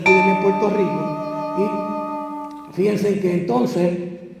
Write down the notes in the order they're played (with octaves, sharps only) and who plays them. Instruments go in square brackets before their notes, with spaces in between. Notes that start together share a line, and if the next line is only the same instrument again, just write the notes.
[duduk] D4 [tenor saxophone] D#5 [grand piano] A5 [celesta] D7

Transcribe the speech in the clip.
epidemia en Puerto Rico. Y fíjense que entonces,